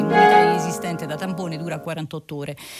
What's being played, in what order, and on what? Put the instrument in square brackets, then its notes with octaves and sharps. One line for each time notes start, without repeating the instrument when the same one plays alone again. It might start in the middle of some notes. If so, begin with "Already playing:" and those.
Already playing: [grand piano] G#3 A#3 C#4
[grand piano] A#3 [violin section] G#4 F#5